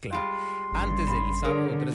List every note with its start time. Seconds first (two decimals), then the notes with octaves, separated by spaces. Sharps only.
0.13 G3 G#3 F4 C6
0.72 G#1 G2 C#3
1.07 G3
1.44 D3 G#4 A#4 C#5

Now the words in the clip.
claro. Antes del sábado 3